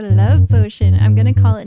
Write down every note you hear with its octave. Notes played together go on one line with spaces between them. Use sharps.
G#2
G2
F#2
G#2
G2
F#2
G#2
G2